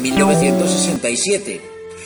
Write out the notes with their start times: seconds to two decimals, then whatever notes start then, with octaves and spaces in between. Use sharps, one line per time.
0.11 E4 G4
0.17 G3
0.29 E4 G4
0.34 E3
0.42 F#3
0.48 C#4 E4
0.66 D4 F#4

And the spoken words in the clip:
1967.